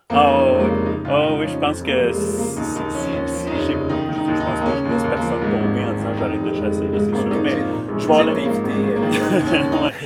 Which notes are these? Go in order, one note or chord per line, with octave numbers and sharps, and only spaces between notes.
F2 A#3
F3 D#4
C#4
F1
G#3
A#3
C#3
C#3 D#4
C#2 F4
C#2 D#4
F3 C#4
F2
F1
A#3
F1
G#3
F3
C#3 A#3
D#2 D#4
D#2 D#4
F3 C#4
D#2 C#4
F3
D#4
F1 C#4
C#3
D#3 D#4
D#3
D#4
D#2
D#4
D#2
A#3
C#3 C#4
D#2
A#3
D#2
A#3
F3
G#2
G#1
G#1
D#3
F2 D#4
F1
F1 G#3
C#3
G#2 G#3
G#1 A#3
G#1 D#4
F3 F4
A#2 D#4
A#1 G#3
A#1 A#3
F3 C#4
G#2 A#3
G#1
G#3
G#1
A#3
D#3
C#3 D#4
D#2
C#4
D#2
D#4